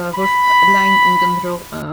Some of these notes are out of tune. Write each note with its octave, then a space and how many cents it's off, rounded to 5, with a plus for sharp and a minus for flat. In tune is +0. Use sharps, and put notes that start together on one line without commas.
B5 +5